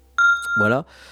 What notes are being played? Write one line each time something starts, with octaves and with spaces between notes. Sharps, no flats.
F6